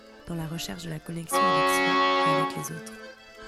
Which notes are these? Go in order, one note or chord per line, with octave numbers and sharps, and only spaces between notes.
F#3 C#4 C#6